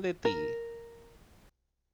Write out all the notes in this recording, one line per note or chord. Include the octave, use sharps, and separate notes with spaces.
A#4